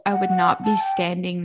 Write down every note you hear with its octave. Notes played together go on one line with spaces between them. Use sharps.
F#5
F#5
A5
G5